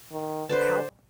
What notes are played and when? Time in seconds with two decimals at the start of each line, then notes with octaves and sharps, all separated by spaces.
0.12 D#3
0.49 D3 B4 C5 D5 A5